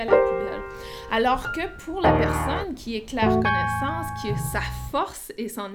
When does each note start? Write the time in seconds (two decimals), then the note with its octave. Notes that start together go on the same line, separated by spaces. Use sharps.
0.08 G4 A#4 C5
1.45 F6
2.04 A#1 D#2 D#5 A5
3.22 E2 A2 A3 F#4
3.45 G#5 C#6 G6
4.29 A#1 C3 D#3
4.52 B1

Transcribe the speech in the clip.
à la poubelle. Alors que pour la personne qui est claire connaissance, qui est sa force et son